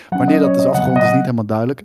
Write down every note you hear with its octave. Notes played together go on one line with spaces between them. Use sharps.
F#3 C#4 F#5
D#5
C#5
D#5
C#3 F#3 B3 F#5
F#5
D#5
F#5